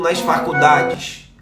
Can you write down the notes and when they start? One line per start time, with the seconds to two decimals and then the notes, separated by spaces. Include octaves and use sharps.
0.12 A#3 B3
0.53 F2 C3 B4 F#5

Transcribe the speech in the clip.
nas faculdades,